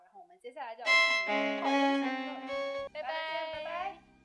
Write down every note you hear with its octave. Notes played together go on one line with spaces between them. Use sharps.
E5 C6
G#3 C#4
C#4 G#5
C4
C#5